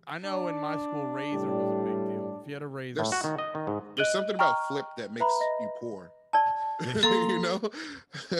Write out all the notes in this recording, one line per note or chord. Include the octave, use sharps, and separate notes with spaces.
D4
A2 G3
A2
F#4
D#3
D#5
D#3
G#2
D#5 F#6 D7 D#7 F#7 G7
G5 A#5 C#6 F6
B4 E5 A#5 B5
D#5 A#6
D5 A5
A#3 A4 A#5 C6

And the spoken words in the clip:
I know in my school, Razr was a big deal. If you had a Razr, There's there's something about flip that makes you poor. you know?